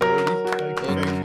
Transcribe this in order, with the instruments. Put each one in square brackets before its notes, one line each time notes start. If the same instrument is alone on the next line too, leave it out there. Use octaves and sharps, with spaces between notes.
[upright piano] F#3 [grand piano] A#4
[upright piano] F#4
F#2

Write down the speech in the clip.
Brody. Thank you, Welcome thank you.